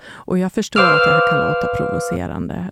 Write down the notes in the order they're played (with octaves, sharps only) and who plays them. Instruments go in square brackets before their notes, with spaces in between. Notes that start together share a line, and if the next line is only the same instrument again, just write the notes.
[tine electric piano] B4 C5 F5 D6 E6 F6